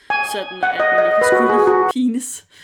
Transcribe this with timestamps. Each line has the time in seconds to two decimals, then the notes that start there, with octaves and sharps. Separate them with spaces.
0.10 G#5
0.63 F#5
0.80 D#5
0.98 D#5
1.21 B4
1.32 F#4
1.49 G#4
1.67 F#4